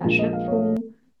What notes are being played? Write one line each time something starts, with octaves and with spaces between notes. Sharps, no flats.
A#1 A#2 F3 G#3 F4
D#5
F5
C#5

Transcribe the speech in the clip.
Erschöpfung